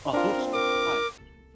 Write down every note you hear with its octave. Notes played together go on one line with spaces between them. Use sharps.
C4 D4 F4 A#4
A#4 D6